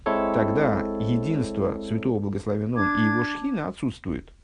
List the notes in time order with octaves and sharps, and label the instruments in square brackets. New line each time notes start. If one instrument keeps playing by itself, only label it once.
[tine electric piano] G#3 C4 E4 A4 C#5
[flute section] D4 D6 G#6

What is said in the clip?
тогда единство святого благословен он и его шхина отсутствует.